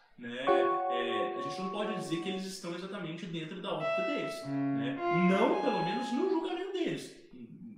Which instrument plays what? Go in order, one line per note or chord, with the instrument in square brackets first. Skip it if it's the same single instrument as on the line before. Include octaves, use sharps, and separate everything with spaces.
[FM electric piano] F4 G4 C#5 F#5 C#6
[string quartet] E5
C#3
F4
G#5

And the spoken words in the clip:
né, é, a gente não pode dizer que eles estão exatamente dentro da órbita deles. Né? Não, pelo menos, no julgamento deles.